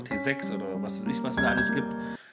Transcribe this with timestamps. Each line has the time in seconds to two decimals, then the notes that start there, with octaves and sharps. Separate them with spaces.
0.11 C#4 B6
0.43 G3
0.75 G3
1.06 A#3
1.37 G3 G#6
1.47 G6
1.57 G#6
1.69 A#3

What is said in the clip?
mhm. T6 oder was weiß ich, was es alles gibt.